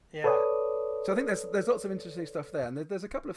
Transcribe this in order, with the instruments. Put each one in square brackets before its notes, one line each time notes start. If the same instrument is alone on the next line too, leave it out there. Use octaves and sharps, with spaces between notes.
[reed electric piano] A4 B4 C#5 D5 D#6